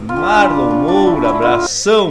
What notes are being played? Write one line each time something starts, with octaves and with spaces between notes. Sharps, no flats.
F4
D3 G4
G3 D4
G3
C#4 D4
D3 D4
C#4 E4
D3 E4
D3 F4